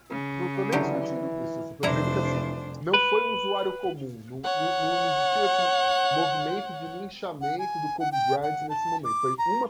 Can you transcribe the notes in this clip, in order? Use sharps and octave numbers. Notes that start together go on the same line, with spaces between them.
C#3
D3 E3 F#3 G4
F1 E3 G3 D4 E4 C5 A#5
B4
C#5 F#5
F#5
G#5
F#5
G5
F#5
A5
D6
A#5